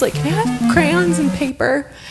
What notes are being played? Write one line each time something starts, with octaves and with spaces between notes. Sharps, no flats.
D3
D#3
B3
A#3
F3
F3
F3
F#3